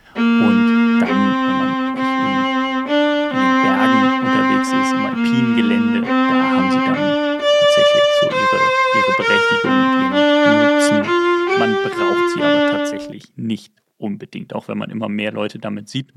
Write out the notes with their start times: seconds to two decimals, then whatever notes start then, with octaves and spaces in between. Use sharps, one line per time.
0.16 A#3
1.06 C4
1.97 C4
2.88 D4
3.34 C4
3.79 C4
4.24 C4
4.69 C4
5.15 A#3
6.06 C4
6.97 D4
7.42 D5
8.32 C5
9.22 A#4
9.68 C4
10.14 D4
11.04 F4
11.50 G4
11.95 F4
12.41 D4